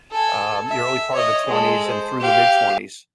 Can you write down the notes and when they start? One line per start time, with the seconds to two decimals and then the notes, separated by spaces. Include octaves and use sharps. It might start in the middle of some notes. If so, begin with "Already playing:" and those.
0.11 A4 G#5
0.67 E5
1.13 C#5 D#5
1.46 G#3 A4
1.86 C5
2.21 G4 F5